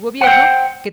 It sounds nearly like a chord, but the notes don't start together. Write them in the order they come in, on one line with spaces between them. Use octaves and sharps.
F#5 G5 C5